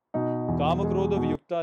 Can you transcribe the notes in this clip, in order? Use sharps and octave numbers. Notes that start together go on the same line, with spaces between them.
B2 D#4
E2
G#3
B2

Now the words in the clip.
काम क्रोध वियुक्ता